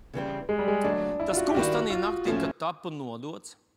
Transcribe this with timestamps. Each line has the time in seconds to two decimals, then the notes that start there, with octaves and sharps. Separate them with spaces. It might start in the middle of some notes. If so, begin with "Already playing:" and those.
0.14 C#3 E3 G3 C4
0.49 G#3
0.59 G3
0.68 G#3
0.84 F2 D3 F#3 A3 D4
1.20 E4
1.30 F4
1.37 F#4
1.50 G4
1.55 G2 D#3 G3 C4 E4 F#4
1.90 F4
2.25 A2 F3 A3 C#4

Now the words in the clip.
Tas kungs tajā naktī, kad tika nodots,